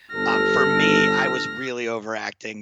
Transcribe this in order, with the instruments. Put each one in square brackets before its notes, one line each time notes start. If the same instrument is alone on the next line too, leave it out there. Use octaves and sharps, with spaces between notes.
[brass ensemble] G1 A4 [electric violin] F6 A#6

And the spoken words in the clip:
Um, for me, I was really overacting.